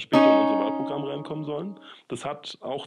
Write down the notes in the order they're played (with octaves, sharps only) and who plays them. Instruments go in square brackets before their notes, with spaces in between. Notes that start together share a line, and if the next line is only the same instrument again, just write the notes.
[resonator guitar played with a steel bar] C#4 D#4